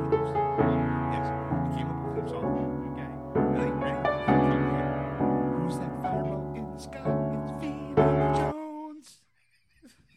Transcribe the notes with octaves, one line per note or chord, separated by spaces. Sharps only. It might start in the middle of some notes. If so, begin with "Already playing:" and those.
Already playing: E2 C#3 E3 A4
A4
G#4
E2 C#3 E3 A4
E2 C#3 E3
G#4
A4
B4
D2 C#3 G#3 B3 D4 C#5
D2 C#3 G#3 B3 D4 A4
B4
C#5
D5
D2 C#3 G#3 B3 D4 F#5
D2 C#3 G#3 B3 D4
F#5
D2 D3 A3 C#4 E5
D2 D3 A3 C#4 C#5
D2 D3 A3 C#4 A4
G#4
G#4